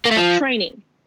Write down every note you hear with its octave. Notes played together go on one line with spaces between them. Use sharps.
A#3
A3
F3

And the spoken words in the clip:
training.